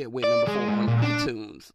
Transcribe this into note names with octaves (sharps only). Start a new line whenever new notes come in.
D5
G#3
G#2
A#2
D4